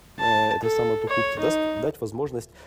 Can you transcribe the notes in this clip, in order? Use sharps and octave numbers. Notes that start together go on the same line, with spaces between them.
A5
A4
C#5
D#4